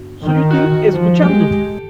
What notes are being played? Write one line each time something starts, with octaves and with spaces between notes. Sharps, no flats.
D#3
F3
G#3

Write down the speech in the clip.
soy útil escuchando.